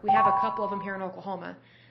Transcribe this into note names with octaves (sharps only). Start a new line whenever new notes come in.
G5
C#6
B5